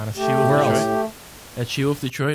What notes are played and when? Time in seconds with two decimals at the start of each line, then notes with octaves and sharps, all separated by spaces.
0.16 A3 G4
0.40 A2
0.64 A3
0.87 A3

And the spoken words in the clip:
honest. She Wolf Where Detroit. else? At She Wolf Detroit